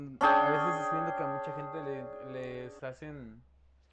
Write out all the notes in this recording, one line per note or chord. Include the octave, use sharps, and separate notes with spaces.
C#4 D4 G#4 G5